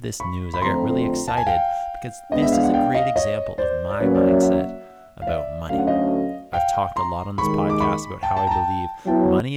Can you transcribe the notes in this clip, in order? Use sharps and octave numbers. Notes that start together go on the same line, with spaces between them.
B5 C#6
B5
F2 D3 F3 A3 C4 A#5 C6
A5
G#5
F5 G5
G#3 B3 D4 D#5
E5
F5
F#5
F5 G5
D#5 F5
C#5 D#5
C5 D5
D5
F#3 A#3 C#4 B4 C#5
C5 D5
D5 E5
E5 F#5
F5
D5 E5
D2 D3 F#3 A3 C#4 F5
F#5
D#5 F5
F5 G5
A#5 C6
D#2 D#3 G#3 B5 C#6
D6
B5 C#6
G5 A5
G5 A5
A#5
G5 A5
F#3 B3 E4 G5 A5